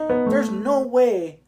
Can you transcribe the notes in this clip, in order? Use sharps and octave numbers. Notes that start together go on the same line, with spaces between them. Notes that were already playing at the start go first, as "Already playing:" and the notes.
Already playing: D#4
B3
A3